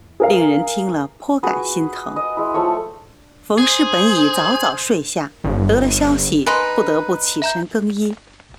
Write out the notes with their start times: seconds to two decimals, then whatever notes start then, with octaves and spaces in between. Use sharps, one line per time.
0.20 G#4 A#4 F5
1.43 F#4 G#4 B4
2.16 D#5
2.37 G#3 E4
2.54 F3 A3 C#5 C#6
3.58 G#4 C5
5.44 G1
6.46 D#4 B4 G#5 C6
7.42 E5 A#5 G6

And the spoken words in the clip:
令人听了颇感心疼。冯氏本已早早睡下，得了消息，不得不起身更衣。